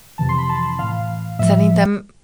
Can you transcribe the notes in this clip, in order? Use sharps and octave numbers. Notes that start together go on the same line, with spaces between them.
F2 C3 E3 A5
C6
B5
A5
A2 E3 F5
A2 F3 E5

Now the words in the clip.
szerintem